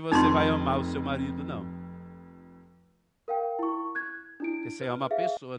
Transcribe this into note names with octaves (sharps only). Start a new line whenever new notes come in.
F1 F2 D#4 A#5 C6 G#6
A#4 F5 G5
E4 C#6
F#6 G#6
D4 E4 D7
B4
G#4 E5 F5